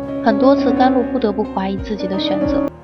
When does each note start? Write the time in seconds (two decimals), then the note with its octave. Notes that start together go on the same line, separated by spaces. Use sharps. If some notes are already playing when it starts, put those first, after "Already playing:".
Already playing: C#4
0.30 C#4
0.58 C4
0.68 B3
0.77 C4
2.00 D4
2.13 D#4
2.27 D4
2.41 C#4